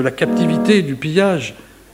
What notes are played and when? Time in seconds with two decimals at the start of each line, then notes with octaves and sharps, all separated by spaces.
0.20 B2 G3 A#3 D#4 G#4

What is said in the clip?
la captivité et du pillage.